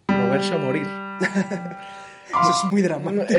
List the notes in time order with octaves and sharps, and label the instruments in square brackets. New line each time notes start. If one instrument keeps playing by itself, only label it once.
[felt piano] G3
F5 B5 C6 D6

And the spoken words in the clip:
Moverse o morir. Eso es muy dramático.